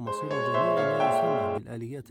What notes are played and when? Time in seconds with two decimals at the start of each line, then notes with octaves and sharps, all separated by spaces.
0.07 G#3 C5
0.30 G#3 C#5
0.54 A#2 C5 E5
0.77 A#2 C#5 F5
1.00 A#2 E5 G5
1.23 G#3